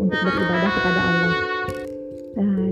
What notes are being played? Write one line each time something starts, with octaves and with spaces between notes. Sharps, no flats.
D#4
C#4
D#4
E4
F#4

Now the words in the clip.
untuk beribadah kepada Allah. Uh,